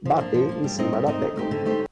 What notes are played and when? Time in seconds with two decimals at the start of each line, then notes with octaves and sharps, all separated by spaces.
0.05 F3
0.20 A#3 D4
0.34 F3
0.49 A#3 D4
0.64 G3
0.78 C4 D#4 A#4 D#5
0.93 G3
1.07 C4 D#4 A#4 D#5
1.22 D3
1.36 A3 D#4 G4 C5
1.51 D3
1.65 A3 D#4 G4 C5